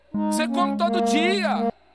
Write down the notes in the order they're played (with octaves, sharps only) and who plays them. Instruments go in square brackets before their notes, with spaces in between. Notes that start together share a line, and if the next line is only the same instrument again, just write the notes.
[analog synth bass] G#3 [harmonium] D#4
[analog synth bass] A#3
[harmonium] C#4
[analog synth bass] G#3
[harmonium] A#3
A#3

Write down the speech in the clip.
Você come todo dia.